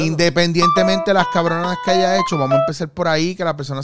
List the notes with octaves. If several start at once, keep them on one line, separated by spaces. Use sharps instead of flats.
D6
E4
B4
A5
B4
F4
C6
D6
E5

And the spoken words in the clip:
Independientemente de las cabronadas que haya hecho, vamos a empezar por ahí, que la persona